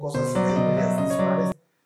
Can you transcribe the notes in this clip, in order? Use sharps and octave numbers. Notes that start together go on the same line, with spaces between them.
B2 C5
F#3 D5
D5
B2 D#5
F#3 E5
C#3 D#5
C#5
F#3 D5